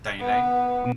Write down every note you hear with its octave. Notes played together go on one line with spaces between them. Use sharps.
B3